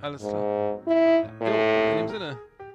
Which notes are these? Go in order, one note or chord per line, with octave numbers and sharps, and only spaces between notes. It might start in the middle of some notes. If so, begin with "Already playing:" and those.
G#2
E4
A2